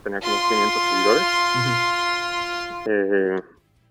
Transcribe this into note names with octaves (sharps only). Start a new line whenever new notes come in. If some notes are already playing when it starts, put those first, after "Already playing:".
F4 C6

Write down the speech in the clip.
tenía como 500 seguidores. Eh,